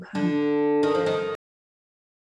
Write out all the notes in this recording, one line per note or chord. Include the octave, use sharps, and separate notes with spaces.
D3
D#3
F3
D#3